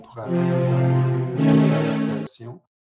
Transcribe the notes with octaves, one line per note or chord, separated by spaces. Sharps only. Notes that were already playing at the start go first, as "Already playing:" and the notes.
C3 F3
D#3 A3 C#4